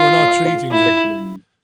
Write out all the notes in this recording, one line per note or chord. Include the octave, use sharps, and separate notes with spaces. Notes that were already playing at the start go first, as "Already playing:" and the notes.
Already playing: F4
E4